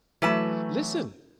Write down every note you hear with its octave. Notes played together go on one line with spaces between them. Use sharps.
E3 F#3 A3 B4 A5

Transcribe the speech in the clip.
Listen,